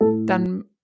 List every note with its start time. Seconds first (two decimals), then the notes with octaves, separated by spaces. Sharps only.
0.01 A2 A4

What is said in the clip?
dann